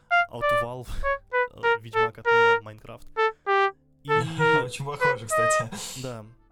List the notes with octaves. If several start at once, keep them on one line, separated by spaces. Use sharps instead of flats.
F5
D5
C#5
B4
A#4
A4
A#4
A4
G4
A4
A#4
B4
D#5